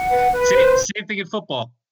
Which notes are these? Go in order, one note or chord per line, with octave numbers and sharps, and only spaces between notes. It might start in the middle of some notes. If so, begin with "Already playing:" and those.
Already playing: F#5
B4
B4
C5